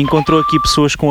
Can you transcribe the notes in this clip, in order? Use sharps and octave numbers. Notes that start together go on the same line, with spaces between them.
C6
G#5
D6